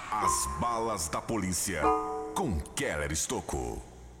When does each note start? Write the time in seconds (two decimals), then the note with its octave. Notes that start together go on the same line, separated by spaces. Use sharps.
0.22 F4 G4 C6
1.82 D#4 G4 A4 F#5 B5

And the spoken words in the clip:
As balas da polícia com Keller Estocou.